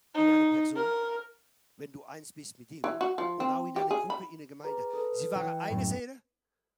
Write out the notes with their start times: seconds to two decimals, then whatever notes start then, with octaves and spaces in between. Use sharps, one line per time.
0.14 D#4
0.75 A#4
2.84 E3
3.01 F#4
3.18 F3
3.40 C4
3.76 G4
3.91 G#4
4.10 B5
4.64 G#4 B4 A#5
4.94 A4 B4
5.36 E3 G5
5.70 F#2 A2